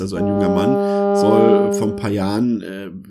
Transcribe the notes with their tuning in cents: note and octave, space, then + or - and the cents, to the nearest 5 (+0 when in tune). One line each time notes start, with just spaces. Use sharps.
G3 +40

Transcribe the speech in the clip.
Also ein junger Mann soll vor ein paar Jahren äh,